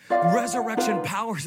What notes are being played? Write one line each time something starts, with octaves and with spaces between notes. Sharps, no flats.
F4 D5 D#5 F5
F#5
D#4 F4 B4 F5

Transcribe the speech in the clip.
resurrection powers